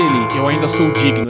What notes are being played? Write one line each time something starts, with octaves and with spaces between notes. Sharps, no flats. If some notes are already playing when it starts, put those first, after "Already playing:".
Already playing: E2 F4 G4
A2
A2
E3
A2
A2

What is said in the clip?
ele, eu ainda sou digno.